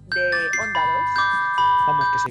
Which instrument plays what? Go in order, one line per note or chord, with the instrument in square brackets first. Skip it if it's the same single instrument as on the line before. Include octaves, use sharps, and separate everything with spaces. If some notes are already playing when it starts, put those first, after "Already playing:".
[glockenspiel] G6
D6 G6 A6
C7
B5
D6 G6
B5
D6 G6